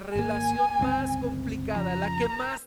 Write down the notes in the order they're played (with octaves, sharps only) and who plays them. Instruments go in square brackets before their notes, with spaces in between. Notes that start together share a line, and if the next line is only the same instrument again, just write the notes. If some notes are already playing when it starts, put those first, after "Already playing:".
[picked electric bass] G#1 A#3 [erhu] G#5
[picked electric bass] G1 C#2 C4
[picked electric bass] F2 C#3 F3 [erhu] A#5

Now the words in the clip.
relación más complicada, la que más